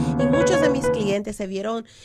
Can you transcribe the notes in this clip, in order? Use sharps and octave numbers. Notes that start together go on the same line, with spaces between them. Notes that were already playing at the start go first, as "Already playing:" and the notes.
Already playing: D#2 C#3 E3 B3
C#5
C#5
B4
C#5
B4
B4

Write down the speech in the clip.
Y muchos de mis clientes se vieron